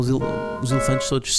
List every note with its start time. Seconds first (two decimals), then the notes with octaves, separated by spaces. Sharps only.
0.07 C3
0.21 B2 G#3 A3 A#4
0.70 G#3 C#5 E5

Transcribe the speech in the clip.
os, ele- os elefantes todos